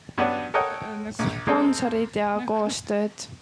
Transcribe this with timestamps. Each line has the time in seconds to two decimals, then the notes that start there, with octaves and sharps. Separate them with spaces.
0.18 G2 F#3 B3 C#4 D4
0.54 A4 A#4 C#5 D#5 F#5 G5
1.19 A#1
1.47 G#3 A#3 C4 A4 D#5